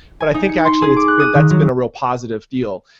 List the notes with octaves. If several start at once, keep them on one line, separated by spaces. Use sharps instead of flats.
G#5
D#4
C#7
C6
G#4
D6
F#6
D#6
D#3
F#3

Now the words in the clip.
But I think actually it's been that's been a real positive deal.